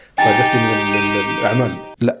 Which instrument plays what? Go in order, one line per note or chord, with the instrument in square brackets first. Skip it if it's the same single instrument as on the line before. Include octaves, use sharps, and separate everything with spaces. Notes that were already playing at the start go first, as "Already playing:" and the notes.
[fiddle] D#4 G4 [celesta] G5 G#5 A6
[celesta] D#7